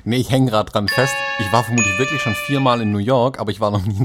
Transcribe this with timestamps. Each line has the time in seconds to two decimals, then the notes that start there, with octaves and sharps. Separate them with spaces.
0.88 C#5 G#5 A6
1.78 D5 D#7